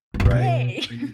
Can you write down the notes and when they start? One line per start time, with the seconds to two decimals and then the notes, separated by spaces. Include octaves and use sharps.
0.14 G2
0.20 F#2
0.25 C3
0.31 B2